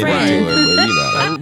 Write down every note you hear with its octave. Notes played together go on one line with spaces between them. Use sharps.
D4
F6
D#6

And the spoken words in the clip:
send it to her, but you know.